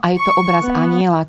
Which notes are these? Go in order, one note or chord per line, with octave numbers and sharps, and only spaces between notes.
C#6
B3